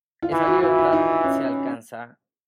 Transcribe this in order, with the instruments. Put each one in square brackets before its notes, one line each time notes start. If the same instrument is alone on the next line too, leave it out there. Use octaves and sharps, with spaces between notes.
[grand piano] F4
[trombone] E3 [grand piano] E4
[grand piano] F#4
[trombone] E3 [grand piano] F4
[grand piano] E4
D#4
C#4